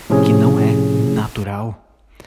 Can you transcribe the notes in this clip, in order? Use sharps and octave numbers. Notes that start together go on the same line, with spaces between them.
A2 C3 F3 C#4 G#4